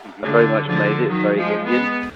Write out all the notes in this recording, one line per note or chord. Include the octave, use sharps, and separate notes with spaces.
D3
D3 F3
D#3 F#3
F3 G#3
G#3 B3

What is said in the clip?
I very much made it very Indian.